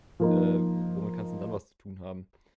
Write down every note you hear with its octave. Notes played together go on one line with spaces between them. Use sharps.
F3 A#3 D#4